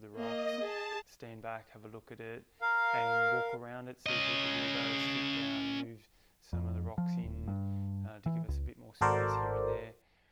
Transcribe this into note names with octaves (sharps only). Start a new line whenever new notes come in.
A#3 D#5
G#4 A5
A#4 F5
C#4 D#5
F2
F3
D#1
G2
E3
C#2
G#1 F#4 A4 A#4 C5 D5